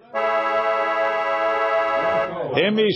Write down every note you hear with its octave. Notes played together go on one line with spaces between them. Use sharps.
A3 E4 G#4 C#5 E5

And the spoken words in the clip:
they'll take the cash. Imi